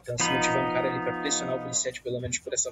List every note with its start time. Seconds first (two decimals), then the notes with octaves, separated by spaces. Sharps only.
0.20 F3 B3 D#4 B5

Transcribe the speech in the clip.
Então, se não tiver um cara ali para pressionar o Brissett, pelo menos por essa